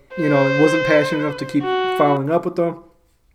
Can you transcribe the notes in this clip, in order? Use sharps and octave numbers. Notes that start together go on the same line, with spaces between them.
C5
F#4